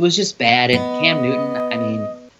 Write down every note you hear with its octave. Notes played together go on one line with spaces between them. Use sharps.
B3 D#5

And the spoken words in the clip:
was just bad. And Cam Newton, I mean,